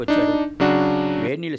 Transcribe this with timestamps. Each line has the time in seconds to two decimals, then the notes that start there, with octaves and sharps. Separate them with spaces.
0.08 D4 D#4
0.60 C#3 F#3 D4 F#4